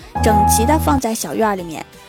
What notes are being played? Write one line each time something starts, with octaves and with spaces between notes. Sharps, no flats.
E2 G#5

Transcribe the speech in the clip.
整齐的放在小院里面。